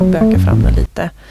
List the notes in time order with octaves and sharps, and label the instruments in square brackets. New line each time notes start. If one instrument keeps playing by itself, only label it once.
[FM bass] F#3
A3
F#2
A2
A1